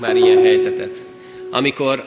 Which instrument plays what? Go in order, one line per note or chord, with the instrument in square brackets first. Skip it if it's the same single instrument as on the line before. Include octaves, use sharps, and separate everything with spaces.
[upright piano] F#4
F#4
F#4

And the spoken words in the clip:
már ilyen helyzetet, amikor